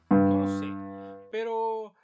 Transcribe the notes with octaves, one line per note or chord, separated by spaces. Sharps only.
G2